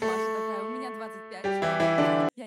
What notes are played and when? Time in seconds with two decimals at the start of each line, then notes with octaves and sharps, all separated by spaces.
0.02 A3 A4
1.44 G3 G4
1.62 E3 E4
1.80 E3 E4
1.98 D3 D4